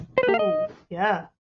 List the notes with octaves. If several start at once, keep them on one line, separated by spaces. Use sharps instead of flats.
C5
B4
G4
F5
D#5